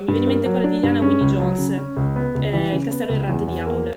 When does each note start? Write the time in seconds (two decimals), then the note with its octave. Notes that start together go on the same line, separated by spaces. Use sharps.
0.08 G2
0.27 A#3
0.46 F#3
0.64 D4
0.83 G2
1.02 C#4
1.21 C#2
1.40 F#3
1.58 C#3
1.78 C#4
1.97 C#2
2.16 B3
2.35 C#2
2.53 E3
2.72 C#3
2.91 B3
3.09 C#2
3.29 E2
3.47 E2
3.66 A#3